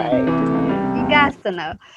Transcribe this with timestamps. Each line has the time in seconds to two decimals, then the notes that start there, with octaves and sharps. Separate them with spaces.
0.12 C3
0.27 E3
0.40 A3
0.54 C#2
0.69 G3
0.83 C3
0.98 E2